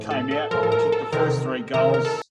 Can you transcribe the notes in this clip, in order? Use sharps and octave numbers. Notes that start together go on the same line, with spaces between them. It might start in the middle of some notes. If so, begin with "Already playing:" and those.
Already playing: A2 F3
A4
A4
A2 F3 A#4
A4
A#4
A4
C3 D#3 A#4
C3 D#3 A#4
A#4
A4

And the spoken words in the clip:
came out, kicked the first three goals